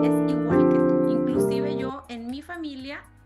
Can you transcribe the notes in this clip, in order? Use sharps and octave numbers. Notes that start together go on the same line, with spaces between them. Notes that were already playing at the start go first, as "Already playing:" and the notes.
Already playing: E3 A#3 D4 A4 D5
D3 F3 C4 G4
C3 G3 A#3